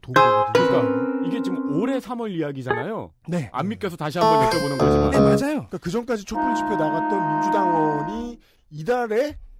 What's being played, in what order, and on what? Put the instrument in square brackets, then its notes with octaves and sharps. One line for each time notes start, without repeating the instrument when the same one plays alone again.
[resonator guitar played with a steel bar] G#4 C5 [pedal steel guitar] G#5 E6 G6
[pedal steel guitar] C4 C#4 A#4 [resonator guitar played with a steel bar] B4
[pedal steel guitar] G#4 A4
[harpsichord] A3
C5
D2
C#2
[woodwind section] F3 G#3 A3 D#4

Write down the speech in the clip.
돈 거거든요. 그러니까 사람이. 이게 지금 올해 3월 이야기잖아요. 네. 안 믿겨서 다시 한번 여쭤보는 거지만. 네, 맞아요. 그러니까 그 전까지 촛불 집회 나갔던 민주당원이 이달에